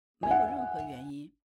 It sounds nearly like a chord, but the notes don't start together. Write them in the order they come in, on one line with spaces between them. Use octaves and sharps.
G#5 E5 F#5